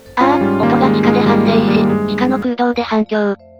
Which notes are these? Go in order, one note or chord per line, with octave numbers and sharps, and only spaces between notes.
G#2 C#4 F4
G#2 G3
D#3 G3 A#3
D#3 G#3
G#2 G#3
G#2 G3 A#3
D#3 G3 A#3
D#3 G3 A#3
G2 G#3
G2